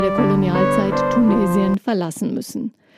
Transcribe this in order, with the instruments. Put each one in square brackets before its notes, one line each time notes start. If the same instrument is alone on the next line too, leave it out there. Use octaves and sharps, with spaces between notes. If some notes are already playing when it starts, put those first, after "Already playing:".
Already playing: [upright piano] G3 [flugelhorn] D5
[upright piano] D3
[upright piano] B3 [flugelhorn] C#5
[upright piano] D4 [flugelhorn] C5
[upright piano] F3 [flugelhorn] C5